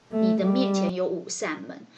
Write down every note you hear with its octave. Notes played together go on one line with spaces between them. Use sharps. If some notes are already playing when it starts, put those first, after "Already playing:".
A3
G3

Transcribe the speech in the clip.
你的面前有五扇门，